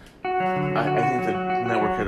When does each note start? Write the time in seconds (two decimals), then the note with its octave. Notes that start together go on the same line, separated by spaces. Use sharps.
0.25 F#4
0.40 F#3
0.56 D3
0.71 D3
0.87 F#4
1.03 F#4
1.18 F#3
1.35 F#4
1.50 F#4
1.66 F#4
1.81 F#3